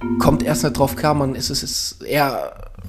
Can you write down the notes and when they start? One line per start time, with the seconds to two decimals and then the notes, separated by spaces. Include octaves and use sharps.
0.01 G2 A#3 B3 F4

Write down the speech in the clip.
kommt erst nicht drauf klar, man ist es ist eher